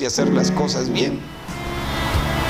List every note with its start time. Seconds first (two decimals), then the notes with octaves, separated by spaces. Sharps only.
0.16 D#3 F3 F#3 A3 C4 F#4 A4
0.86 C#3 F#3 A#3 F4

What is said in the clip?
y hacer las cosas bien.